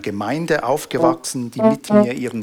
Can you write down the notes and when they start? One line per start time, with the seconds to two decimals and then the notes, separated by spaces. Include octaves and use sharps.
0.99 E3
1.60 A3
1.90 G#3